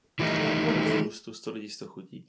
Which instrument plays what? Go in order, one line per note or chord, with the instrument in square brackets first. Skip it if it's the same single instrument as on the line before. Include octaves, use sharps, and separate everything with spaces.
[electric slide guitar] D#3 E3 G3 A3 D#4